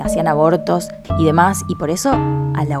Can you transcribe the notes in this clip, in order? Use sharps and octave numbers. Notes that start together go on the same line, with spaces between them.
D#3 G#3 A3 D5 D#5
F#2 D#3 G3 E5 D6
E2 C#3 D#4 G#4 A5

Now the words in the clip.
hacían abortos y demás, y por eso a la